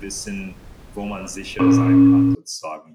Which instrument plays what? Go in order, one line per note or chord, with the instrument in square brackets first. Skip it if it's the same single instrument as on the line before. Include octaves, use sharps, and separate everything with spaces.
[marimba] A#2 C#4